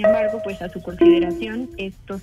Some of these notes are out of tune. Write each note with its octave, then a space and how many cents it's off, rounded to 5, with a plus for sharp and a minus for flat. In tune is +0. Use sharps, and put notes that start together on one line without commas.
D#5 +35
E4 +45